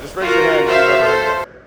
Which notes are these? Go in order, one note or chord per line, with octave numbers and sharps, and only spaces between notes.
F4 F#4 A#4
F#4 C5 E5 F5
A4 C5